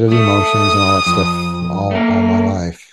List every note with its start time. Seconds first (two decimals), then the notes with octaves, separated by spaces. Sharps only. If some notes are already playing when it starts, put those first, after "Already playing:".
0.12 A3 D#6
1.06 F2
1.91 A3 A#3